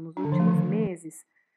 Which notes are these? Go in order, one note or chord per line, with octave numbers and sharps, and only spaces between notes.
D4
D3
F3
A3
D#3